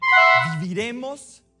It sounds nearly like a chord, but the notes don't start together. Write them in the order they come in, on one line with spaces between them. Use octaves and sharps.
C6 B5 F#5 E5